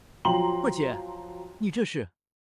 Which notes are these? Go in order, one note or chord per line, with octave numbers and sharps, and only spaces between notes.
F3 F#3 G5 A#5 C6 F#7